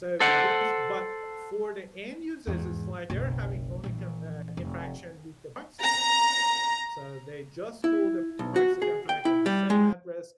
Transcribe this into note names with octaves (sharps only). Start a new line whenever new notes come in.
A4 C5 F#5
E2 G#2
F#1 B1
A#1 E3
F1
A#5
E4
B1
F#4
G#4
G5
E4
G3
G#3